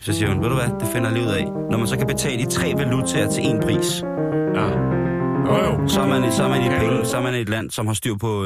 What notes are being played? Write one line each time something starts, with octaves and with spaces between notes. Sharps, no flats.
E3
C#2
E3
C#2
G3
E4
C4
C4
D#3
G3
D#3
G3
C2
G#3
C2
C2
F3
F2
G#3
F2
C4
D#3
G3
D#3
F3
F3
F3
C#4
D#3
D#3
F#3
C2
C3
F3
F3
C3
C#3
G#3
D2
C#3
G3
C4
E4
G3
F4
C4
A3
C4
C#4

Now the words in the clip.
Det, så siger hun, ved du hvad, det finder jeg ud af. Når man så kan betale i tre valutaer til én pris, ja. Jo, jo. Men så er man, de, så er man de i kan penge, noget. så er man i et land, som har styr på...